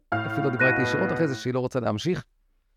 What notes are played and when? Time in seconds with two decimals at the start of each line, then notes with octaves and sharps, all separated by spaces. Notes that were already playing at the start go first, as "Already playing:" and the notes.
0.12 A2 F5 F6
0.60 B2 F#6 A#6 D#7